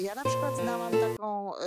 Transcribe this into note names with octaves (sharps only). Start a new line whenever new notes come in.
A#2 C5
F3 A#3
A#2 A4